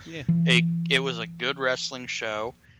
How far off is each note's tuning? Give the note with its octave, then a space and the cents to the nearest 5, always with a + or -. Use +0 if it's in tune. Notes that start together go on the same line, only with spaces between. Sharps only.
E3 +35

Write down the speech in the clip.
Yeah. It was a good wrestling show,